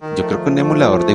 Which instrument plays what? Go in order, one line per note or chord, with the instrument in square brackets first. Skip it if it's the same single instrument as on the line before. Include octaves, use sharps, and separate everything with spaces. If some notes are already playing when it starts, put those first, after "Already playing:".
Already playing: [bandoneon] D#3
[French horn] F3 [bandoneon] A3
[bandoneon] A3
A3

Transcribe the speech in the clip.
yo creo que un emulador de